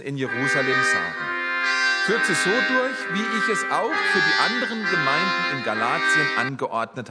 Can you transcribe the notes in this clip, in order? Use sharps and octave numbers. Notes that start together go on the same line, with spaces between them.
B3 D#4 G4
D#5
C4 F4
G4
G#3 C4 D#4 G4
G3 C4 G4
G3 D4 G4 G#4
G3 C4 F4 G4
C4 D#4 G4